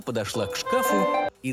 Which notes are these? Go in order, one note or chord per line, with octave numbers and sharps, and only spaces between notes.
B4
C5
B3 D4
G5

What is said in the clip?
подошла к шкафу и